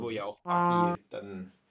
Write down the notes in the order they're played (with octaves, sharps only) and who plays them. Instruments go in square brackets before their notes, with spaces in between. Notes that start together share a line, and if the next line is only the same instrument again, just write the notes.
[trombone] F3